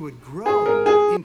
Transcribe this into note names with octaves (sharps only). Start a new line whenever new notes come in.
G#4
A#4
G#4